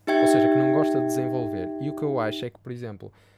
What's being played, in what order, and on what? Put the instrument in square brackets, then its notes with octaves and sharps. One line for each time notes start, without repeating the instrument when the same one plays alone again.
[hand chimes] D#4 G4 E5 G5 G#6